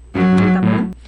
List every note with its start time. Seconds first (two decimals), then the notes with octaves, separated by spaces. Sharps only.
0.14 F#2 F#3
0.32 F#2
0.37 G#2
0.62 A2